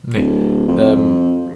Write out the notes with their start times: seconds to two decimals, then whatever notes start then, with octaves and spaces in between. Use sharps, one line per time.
0.17 D1
0.68 F2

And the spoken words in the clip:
Nee. Ähm,